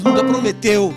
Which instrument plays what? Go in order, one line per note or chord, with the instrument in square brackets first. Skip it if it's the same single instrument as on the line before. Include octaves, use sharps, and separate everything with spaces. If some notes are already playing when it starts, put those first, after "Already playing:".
[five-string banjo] C4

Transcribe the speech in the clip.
nunca prometeu